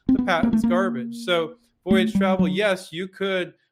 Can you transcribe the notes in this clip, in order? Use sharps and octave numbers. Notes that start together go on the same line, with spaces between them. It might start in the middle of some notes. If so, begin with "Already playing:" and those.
C4
B3
A#3
A3
A#3
A3
G3
F#3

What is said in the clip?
The patent's garbage. So voyage travel, yes, you could